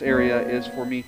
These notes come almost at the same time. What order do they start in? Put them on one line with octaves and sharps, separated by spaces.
A#3 C#5 B3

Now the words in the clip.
area is for me